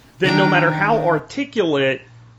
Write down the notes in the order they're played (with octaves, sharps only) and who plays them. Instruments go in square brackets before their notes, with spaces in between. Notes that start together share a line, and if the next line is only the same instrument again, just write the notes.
[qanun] D#3 D4 A#4 G5